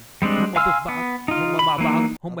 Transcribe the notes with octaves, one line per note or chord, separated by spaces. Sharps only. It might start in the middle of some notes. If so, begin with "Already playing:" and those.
G3 G#3 C4 D4
F5 G#5 C6 E6 F6
B3
D#4 F4
B5
E3 F#3 A#3 D#4